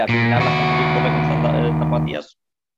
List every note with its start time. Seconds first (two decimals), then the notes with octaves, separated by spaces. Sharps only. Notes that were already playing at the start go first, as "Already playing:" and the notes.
0.09 A#2
0.37 D#2 F#4